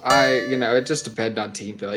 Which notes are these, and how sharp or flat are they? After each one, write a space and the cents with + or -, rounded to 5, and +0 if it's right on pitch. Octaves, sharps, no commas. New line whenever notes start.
D5 -20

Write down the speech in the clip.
I, you know, it just depends on team feel.